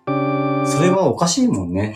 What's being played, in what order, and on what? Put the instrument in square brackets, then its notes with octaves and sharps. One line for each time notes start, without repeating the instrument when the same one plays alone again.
[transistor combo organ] C#3 D4 G4 D6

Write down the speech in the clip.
それはおかしいもんね。